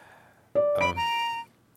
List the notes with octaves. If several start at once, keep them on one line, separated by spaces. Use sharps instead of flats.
D5
B5 D7
A#5